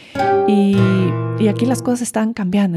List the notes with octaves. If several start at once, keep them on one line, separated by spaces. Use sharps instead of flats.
C#4 G4
A#2 E3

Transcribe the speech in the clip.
Y, aquí las cosas estaban cambiando.